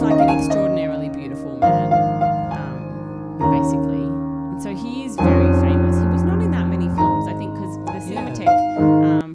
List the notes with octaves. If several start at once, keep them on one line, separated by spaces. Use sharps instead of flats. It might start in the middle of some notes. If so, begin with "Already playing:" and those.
Already playing: D#2 C#3 A#3 D#4
D#5
F5
G#5
D#5
A#1 G#2 D#3 F5
F5
F5
G#5
D#2 C#3 A#3 C#4 A#5
F1 F2 F3 C#4 G#5
G#1 G#2 G#3 D#4 A#5
G#5
G#5
F5
G#2 D#3 G#3 D#4